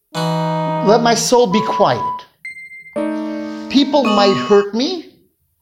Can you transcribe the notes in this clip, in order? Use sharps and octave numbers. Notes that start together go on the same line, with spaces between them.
E3 D#4 F#4
A3 A4 C#5 B5
C7
A3 D#4 D5
B3 A4 D#5 C#6 D#6 D#7 F#7